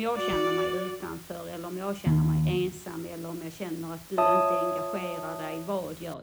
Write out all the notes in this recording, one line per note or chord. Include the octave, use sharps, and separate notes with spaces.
F#4 D5
D#2
F4 C#5 E5 A5 D#6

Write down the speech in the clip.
jag känner mig utanför eller om jag känner mig ensam eller om jag känner att du inte engagerar dig, vad gör